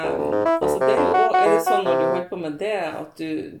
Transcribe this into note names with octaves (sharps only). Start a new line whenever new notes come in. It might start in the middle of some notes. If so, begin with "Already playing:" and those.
C#2
D2
G#2
E4
D2
C3
F2
F#4
F#4
E3
F#4
C3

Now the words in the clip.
eh, altså det er jo Er det sånn når du holder på med det, at du,